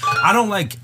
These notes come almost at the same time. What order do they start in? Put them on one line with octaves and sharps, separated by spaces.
D6 G#5 F#6 F6